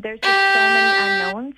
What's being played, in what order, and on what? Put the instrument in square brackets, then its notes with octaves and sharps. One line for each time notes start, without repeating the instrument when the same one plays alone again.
[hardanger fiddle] G4